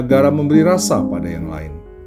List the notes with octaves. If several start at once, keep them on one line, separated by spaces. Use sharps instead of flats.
G2
G#3
C4
D#3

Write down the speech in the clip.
garam memberi rasa pada yang lain.